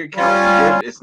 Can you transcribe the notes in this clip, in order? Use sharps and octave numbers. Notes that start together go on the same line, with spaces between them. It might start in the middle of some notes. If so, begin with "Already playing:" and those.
G3 C#4 F4